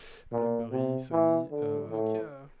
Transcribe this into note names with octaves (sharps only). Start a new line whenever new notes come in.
A#2
C3
E3
D3
A2